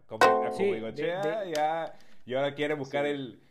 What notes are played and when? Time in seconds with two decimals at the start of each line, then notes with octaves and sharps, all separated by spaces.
0.21 A3 C4 F#4